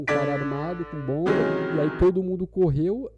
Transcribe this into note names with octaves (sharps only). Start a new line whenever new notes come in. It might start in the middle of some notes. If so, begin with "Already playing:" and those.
D3 D5 G#6 B6 D7
C3 D#3 E3 F#3 G#3 C#4